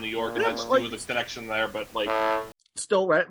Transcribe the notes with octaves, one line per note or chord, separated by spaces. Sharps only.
A#2
A2